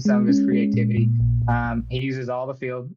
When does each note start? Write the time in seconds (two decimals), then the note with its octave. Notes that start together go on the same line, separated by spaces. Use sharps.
0.05 G#3
0.28 C#4
0.52 G#3
0.74 A#2
0.97 A#2
1.20 A#1
1.42 A#1
1.65 A#1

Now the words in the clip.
some of his creativity. Um, he uses all the field.